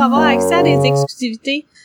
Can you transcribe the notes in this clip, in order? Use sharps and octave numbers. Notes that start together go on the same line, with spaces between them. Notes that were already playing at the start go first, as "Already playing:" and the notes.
Already playing: A#3
F#2
C#3